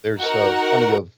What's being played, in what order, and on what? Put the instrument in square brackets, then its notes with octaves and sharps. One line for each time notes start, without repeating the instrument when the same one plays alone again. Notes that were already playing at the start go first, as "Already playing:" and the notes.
[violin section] D#4 F#4 A#4 F#5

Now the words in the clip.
There's uh, plenty of.